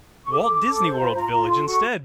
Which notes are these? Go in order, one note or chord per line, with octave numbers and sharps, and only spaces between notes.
C#6
A4 D6
A4
A4
C5
A5
F4 A#5
B5
F4 A#5
F4 A#5
A4 C6
F#4 C#6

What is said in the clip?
Walt Disney World Village instead